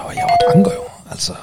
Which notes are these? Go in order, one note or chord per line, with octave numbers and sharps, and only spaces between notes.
F#5
F5
B4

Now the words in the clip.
jeg, var- dranker jo, altså.